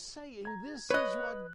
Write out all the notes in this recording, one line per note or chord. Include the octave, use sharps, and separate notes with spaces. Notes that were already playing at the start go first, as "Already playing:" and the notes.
A#5 G#6
B4 C#5 D#5 F#6